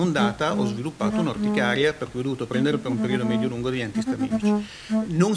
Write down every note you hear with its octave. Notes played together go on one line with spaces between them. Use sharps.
G#3
G#3
G#3
A3
G#3
A3
A3
C4
A3
G#3
A3
A3
C4
C4
A3
G#3
A3